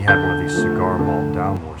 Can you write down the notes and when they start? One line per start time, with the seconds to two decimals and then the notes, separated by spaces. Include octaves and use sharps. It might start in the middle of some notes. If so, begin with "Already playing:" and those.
0.08 D3 G6
0.53 F3 A3
0.99 D3